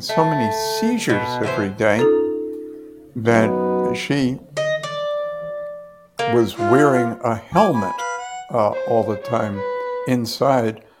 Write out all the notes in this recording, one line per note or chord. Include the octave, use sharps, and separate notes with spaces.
A3
B2
B2 E3 E4 C5
C#4 D#4 F4 A4 A#5
F#2 F#3 B3 D#4 F#4 B4
D#5
D5
A#3
F4
G#5 D6
G#5 B5
B4 F5
F#5
C5
C#5
B4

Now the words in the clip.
so many seizures every day that she was wearing a helmet uh, all the time inside